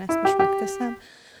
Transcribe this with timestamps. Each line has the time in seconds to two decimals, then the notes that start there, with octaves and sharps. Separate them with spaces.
0.09 E4
0.25 G4
0.40 G4